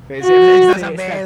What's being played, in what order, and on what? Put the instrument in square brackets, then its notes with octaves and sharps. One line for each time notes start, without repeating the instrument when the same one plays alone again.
[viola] F#4